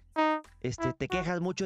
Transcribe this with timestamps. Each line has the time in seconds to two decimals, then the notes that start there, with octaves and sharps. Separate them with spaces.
0.17 D#4
0.79 E4
1.11 F#4